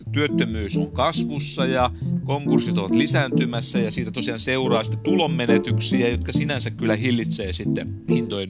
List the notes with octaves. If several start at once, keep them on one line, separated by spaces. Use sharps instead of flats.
A2
F3 A3 E4
E2
E3 G3 D4 A4
F2
E3 A#3 F4
D3
F3 A#3 E4
E2
C3 F3
C3
E3 A#3 D4 F4
F3
A#3 E4
C3
E3 A#3 D4 A4
C3
E3 G3
F3
A3 D4
F2
D3 G3 D4 A4
A2
G3 D4 A4
E3
G3 D4 F4 A4
A2
G3 C4
E2
C3 E3 A3 D4
A2
E3 A3 E4
A2
E3 A3
E2
D3 A3 C4 E4
G2
E3 A#3 F4 A4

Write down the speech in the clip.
Työttömyys on kasvussa ja konkurssit ovat lisääntymässä ja siitä tosiaan seuraa sitten tulonmenetyksiä, jotka sinänsä kyllä hillitsee sitten hintojen